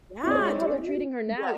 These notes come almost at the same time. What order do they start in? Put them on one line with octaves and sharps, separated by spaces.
E4 C4 D5 C#5 G#3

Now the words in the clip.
yeah, Look at how they're treating her now, Yeah.